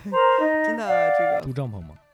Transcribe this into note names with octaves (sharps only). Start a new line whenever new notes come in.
A#4 C5 A#5
D#4
D5 F5 F#5